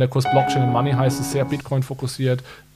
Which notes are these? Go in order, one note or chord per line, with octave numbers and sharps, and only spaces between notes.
G#3 F#5
C#3
E2
C#3
C#3
E2